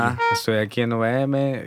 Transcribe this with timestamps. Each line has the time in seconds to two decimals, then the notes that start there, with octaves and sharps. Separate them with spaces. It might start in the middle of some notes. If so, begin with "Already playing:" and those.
0.19 A#4